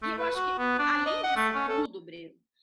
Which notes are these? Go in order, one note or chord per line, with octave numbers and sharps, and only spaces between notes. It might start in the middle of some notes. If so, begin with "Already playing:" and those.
A3
B4
F#4
B3
D4
D#5
F#5
A3
C#4
A4